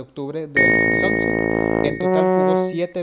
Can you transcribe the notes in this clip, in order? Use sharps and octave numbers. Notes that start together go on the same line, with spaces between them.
A1 A#6 C#7
F#3